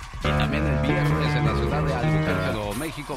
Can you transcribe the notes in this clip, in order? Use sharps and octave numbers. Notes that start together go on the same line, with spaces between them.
D2
D2
D3
D#2
D3
C#2
D#2
D#3
F#2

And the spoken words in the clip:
Y también el viernes en la ciudad de Albuquerque, Nuevo México.